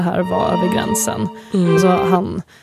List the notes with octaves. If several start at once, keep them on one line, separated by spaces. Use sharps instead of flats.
A3 D5 A#5
G4 C5 G5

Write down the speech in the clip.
här var över gränsen. Mm. Alltså han,